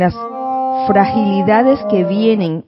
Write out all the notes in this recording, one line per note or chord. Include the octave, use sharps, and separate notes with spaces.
A#3
C4
C#4
C#4
C4
A#3
G#3
G3
D#3
F3
A#2